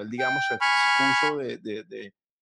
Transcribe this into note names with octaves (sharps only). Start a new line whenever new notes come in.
G5
G#5 B5 C#6 F6